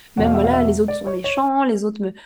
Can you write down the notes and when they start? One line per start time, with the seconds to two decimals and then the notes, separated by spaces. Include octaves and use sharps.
0.17 E2 B2 F#5
0.26 F5
0.35 E5
0.44 F5
0.53 E5
0.88 D5
1.07 C#5
1.24 C#5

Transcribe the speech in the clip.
Même voilà, les autres sont méchants, les autres